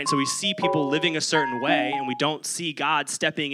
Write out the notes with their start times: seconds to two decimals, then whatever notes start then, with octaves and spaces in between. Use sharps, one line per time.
0.06 C6 C#6
0.44 D#5
0.62 F#4 G#4 C#5 G5 B5
1.34 A#5 G#6 C7
1.68 D4 D#5 F#5
1.93 G#5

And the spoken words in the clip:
And so we see people living a certain way, and we don't see God stepping